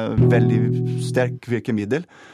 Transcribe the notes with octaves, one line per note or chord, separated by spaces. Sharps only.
B2 E3 D4 F#4